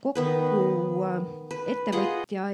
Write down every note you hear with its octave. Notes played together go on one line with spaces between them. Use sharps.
D#3 B3 B4
B4
F4 G#4 D#5 F#5